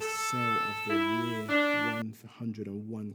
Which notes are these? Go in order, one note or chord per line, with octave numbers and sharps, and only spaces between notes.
A4
E4
D4